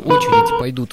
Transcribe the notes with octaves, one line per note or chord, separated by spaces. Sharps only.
B4
A#4